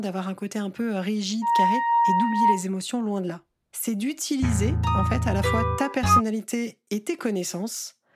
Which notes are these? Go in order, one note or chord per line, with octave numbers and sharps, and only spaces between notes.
A#5
E2 A2
A#5 D#6
G4 B4
F#2 G#4 C6 D#6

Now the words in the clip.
d'avoir un côté un peu rigide, carré, et d'oublier les émotions loin de là. C'est d'utiliser, en fait, à la fois ta personnalité et tes connaissances